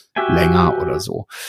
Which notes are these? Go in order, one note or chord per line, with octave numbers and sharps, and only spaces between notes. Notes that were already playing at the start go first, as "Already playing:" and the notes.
F#4 G4 E5 G5 G#5